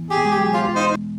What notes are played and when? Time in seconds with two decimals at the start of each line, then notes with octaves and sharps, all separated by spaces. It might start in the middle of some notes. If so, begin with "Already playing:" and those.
0.10 G4 G#4
0.32 G4
0.54 F4
0.75 D#4 C5